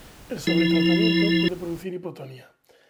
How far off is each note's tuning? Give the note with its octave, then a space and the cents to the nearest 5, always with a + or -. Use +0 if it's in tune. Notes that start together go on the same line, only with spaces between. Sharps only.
F3 +0 E4 +0